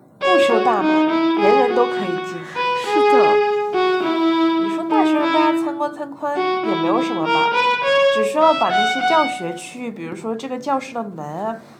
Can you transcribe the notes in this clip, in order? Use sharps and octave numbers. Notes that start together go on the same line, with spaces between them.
C#5
F#4
D#4
E4
G#4
F#4
B4
G#4
F#4
E4
D#4
E4
F#4
E4
E4
A#4
B4
C#5
E5
F#5
F#5